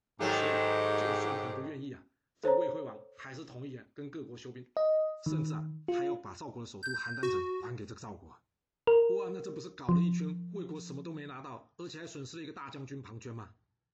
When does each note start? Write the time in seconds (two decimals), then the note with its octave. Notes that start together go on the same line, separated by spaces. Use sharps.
0.21 G#2 D#3 F#3 A3 G4
2.44 A4 C5 C#5 A#5
4.77 D#5
5.26 D#3
5.88 F4
6.83 G6
7.23 F#4
8.87 A#4
9.89 F3